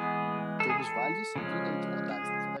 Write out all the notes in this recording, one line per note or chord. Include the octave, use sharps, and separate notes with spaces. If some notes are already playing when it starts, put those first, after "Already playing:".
Already playing: E3 G#3 B3 G#4
A4
G#4
A4
C#3 F3 G#3 C#4
G#4